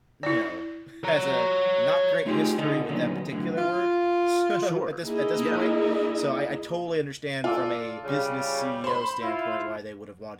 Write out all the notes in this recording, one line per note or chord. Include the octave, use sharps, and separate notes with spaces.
E4 D5
C#5 A#5
A3 D#4 F4 G4 G#4
D3 D4 D#4 G#4 A4
A#2 D3 D#3 F#3 A#3 B3
F#2 A2 D3
F4
A#3 D#4 E4 G#4 D#5
F4 A4 D5
C#3 G3
C5 B5
E4 F4